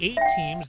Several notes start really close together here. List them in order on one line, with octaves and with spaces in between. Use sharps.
E5 G5 F#5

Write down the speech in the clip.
eight teams